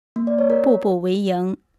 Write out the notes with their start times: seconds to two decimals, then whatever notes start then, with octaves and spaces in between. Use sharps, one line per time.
0.16 A#3
0.27 D5
0.38 C#5
0.50 A#4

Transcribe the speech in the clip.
步步为营，